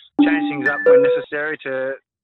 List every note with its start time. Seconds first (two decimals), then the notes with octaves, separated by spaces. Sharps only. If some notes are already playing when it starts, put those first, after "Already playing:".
0.19 D4
0.66 A6
0.86 B4